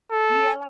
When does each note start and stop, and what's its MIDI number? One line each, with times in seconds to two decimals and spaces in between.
0.11 0.51 69